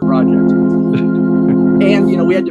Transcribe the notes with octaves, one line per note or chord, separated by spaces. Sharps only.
E3 G#3 C4 F4